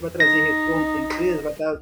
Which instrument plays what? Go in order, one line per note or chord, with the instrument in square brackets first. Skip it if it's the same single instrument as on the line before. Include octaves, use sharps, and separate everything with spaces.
[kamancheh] D#4 [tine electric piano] A#6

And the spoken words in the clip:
vai trazer retorno para a empresa, vai dar